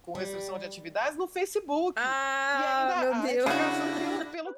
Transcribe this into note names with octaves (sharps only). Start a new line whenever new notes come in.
G3
C#3 D4 E4 F#4 A#6